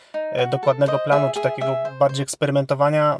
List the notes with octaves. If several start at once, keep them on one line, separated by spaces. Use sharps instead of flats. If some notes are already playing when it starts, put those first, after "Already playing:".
D#4
F#4
A4
C5 D#5
G#4 E5
G#4 E5
G#4 E5
C5
C5